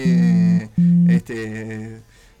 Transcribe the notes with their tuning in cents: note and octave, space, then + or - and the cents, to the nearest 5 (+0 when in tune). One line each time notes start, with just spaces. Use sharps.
F3 +0
F3 -10